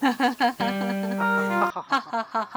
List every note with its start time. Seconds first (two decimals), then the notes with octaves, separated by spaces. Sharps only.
0.60 G3
1.19 A#4
1.49 F4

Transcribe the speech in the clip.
ははは